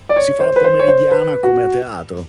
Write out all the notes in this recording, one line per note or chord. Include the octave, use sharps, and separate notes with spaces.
D5
C#5
C5
B4
C5
C#5
C5
B4
F#4